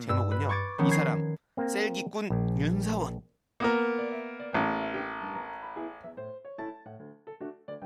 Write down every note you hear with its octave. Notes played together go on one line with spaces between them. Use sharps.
G2 E6
B4
C#6 D6 G#6 A6 D7
D#3 F3 B3 C#4
G#6 C7
A#3 C4
A#1
A#3 B3 A#4
A1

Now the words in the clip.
제목은요, 이 사람 셀기꾼 윤사원.